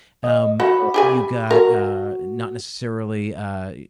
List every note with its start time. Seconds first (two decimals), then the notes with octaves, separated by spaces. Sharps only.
0.24 D#5
0.60 F#4 F#5 B5
0.94 G4 G#4 G#5
1.51 F#4 A#4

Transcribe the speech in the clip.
Um, you got uh, not necessarily, uh,